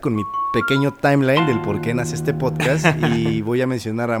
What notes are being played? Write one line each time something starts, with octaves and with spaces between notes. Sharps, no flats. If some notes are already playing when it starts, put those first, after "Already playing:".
C#6
C#6
F6
B5
D#2 F4 F#4 F5 A5 C6